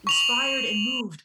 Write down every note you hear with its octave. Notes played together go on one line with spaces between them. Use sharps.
C#6 F7 F#7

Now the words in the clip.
inspired and moved